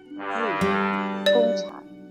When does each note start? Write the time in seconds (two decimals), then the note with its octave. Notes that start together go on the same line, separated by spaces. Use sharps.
0.19 G2
0.61 G3
1.26 D5